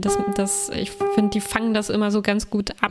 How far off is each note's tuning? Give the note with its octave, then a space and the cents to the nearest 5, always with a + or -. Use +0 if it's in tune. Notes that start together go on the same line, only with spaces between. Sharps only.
G4 +40
G4 +35